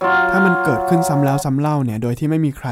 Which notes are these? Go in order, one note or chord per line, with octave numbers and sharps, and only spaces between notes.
F#3 F4